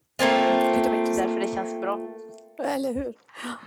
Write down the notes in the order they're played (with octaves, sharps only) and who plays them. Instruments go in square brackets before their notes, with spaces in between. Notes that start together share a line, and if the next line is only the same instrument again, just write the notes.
[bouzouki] A3 A#3 C4 F4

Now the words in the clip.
Mm. Det var intressant. Därför det känns bra. Eller hur?